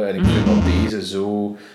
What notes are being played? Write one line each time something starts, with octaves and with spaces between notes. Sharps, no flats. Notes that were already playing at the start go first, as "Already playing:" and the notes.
D#2 A2 A3 A#3
D#2 G#3
E2 C#4